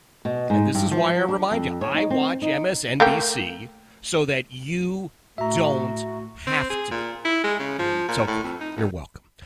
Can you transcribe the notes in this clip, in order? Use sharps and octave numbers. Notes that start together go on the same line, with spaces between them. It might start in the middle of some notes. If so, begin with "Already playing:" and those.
B2
G#2
G2
F3
D4
F2
C#5
D#4
C4
D#4
A3 A#3 G4
A2 F#4 E5 A#5
C4
G#4
A#2
E4
G#3
C#3
F3
A#2
A2
F2
D#4
C#2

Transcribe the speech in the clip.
And this is why I remind you I watch MSNBC so that you don't have to. Mm, it's okay. You're welcome.